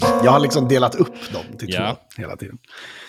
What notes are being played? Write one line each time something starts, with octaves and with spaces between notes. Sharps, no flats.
A#3 B3 C5 C#5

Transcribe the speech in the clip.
Jag har liksom delat upp dem till Ja. två hela tiden.